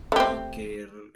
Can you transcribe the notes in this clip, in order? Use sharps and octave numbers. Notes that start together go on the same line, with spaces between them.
A3 C4 G4